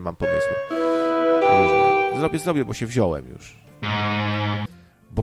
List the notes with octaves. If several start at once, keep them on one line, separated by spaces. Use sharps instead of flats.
C#5
E4 B4
G4 G5
G#2